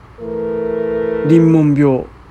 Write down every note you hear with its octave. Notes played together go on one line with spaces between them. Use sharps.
E3 A3 A#4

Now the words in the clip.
リンモ